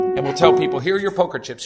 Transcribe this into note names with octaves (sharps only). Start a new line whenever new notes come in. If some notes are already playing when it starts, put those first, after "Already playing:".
Already playing: F#4
F#4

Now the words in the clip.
And we'll tell people, here are your poker chips.